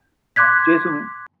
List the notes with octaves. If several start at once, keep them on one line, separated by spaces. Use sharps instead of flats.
C6 D6 F#6 G#6 B6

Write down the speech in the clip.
Uh, Jason